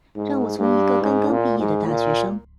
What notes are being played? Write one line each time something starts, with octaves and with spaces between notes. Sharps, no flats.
G#2
G2
G#2
A#2
G#2
A#2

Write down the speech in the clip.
让我从一个刚刚毕业的大学生